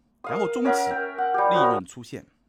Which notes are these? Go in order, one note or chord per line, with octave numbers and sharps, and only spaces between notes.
A#4 F5 D#6
C#4 A#4 E5 F#5
G5
F#5
G3 G4
F3 F#4 A#4